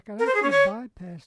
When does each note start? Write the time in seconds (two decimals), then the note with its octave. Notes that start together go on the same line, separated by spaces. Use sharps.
0.19 A#4
0.27 C5
0.35 G#4
0.42 C#4
0.50 C#5